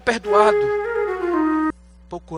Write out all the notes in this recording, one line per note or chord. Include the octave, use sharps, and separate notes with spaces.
G#4
A#4
G#4
F#4
F4
D#4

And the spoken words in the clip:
perdoado, pouco